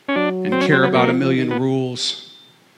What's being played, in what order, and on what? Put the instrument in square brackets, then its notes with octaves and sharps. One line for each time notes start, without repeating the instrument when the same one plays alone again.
[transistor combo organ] C#4
[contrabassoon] F#3 [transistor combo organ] D4
[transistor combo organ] C4
C#4
C4
B3
A#3
[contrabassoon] F3
F3
D#3
[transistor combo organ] B3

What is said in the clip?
and care about a million rules.